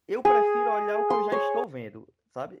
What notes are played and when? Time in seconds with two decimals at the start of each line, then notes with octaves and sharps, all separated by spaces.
0.25 G#4
1.10 C6
1.32 C#5